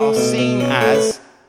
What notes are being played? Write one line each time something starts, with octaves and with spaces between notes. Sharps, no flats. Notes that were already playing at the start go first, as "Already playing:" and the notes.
Already playing: A3
B2
B2
C#4
A3 C#5
B4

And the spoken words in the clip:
are seen as